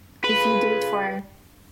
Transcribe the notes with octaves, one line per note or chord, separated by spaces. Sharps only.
C#3 F4 G#4 B4